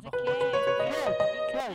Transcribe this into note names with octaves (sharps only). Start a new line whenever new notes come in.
B4
B4
B4
C#5
C#5
D#5
D#5
D#5